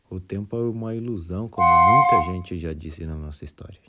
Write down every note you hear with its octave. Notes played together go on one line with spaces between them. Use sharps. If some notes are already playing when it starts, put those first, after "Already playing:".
F5 F#5 C6